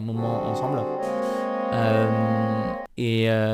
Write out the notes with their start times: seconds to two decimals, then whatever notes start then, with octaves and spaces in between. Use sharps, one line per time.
0.13 D3 G3 C4 F#4 G#4 A4
0.97 G#3 A#3 C4 C#5 D#5